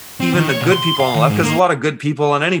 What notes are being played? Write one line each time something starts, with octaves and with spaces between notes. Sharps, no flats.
C4
D#3
C#5
B2
C6
F5
D#3
G#2
A#3